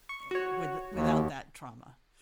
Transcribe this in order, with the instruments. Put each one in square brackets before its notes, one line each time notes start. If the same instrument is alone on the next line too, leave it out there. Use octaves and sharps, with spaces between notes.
[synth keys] C#6
F#4 C#5
[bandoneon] D#2